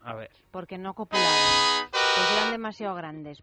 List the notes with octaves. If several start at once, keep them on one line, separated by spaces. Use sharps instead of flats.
B3 D#4 G#4 D#5 B5
F#4 G4 A#4 B4 D#5